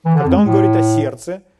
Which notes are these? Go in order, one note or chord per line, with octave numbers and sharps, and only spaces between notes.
E3
D3
F2
G#3
A2